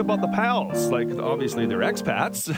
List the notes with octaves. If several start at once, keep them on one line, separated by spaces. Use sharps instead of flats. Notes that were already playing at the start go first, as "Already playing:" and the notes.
Already playing: G3 C4 D#4
G5
F5
D#3 A#3 F4 D5
C5
A#4
G#4
A#2 G3 A#3 G4
F4
G4
G#4
C5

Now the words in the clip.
about the pals. Like, obviously they're expats